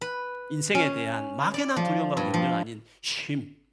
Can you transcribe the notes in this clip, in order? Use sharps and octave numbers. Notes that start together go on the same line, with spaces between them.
B4
C#4
D5
F3
G2
F3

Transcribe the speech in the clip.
인생에 대한 막연한 두려움과 염려가 아닌 쉼.